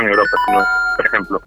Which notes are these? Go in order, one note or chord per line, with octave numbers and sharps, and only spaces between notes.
A6
F#6
B5
F#5
F6